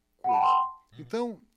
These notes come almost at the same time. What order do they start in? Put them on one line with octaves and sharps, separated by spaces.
F#5 B5 A5 G5 C6